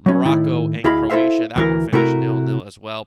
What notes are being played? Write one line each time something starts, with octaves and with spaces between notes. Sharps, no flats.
F#3 C#4
A2 D#3 E4
D2 E4 G#4 D#5 F5 B5
E4 A4 C5 E5 F5
D2 E3 A#4
C3 A3 E4 F#4 A#4